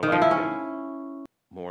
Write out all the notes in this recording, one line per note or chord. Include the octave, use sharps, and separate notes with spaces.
D#3
F3
E4
C#4